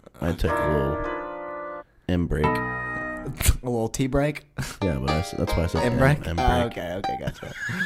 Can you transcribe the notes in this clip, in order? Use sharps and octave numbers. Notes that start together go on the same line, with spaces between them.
D#3 D4 E4 F4
F3 B4
B1 A4 D#5 B5
D4
G4 G#4 D5 F5
G#3 A#4 C5
B3 C#5 A#5
F5 G5
G5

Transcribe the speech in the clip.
I take a little M break. a little tea break. Yeah, but I s- that's why I said M, Embrek? M Oh, break. okay, okay, gotcha.